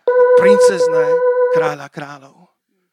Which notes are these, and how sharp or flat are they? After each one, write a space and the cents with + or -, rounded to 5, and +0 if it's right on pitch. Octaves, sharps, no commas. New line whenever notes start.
B4 +10
B4 +10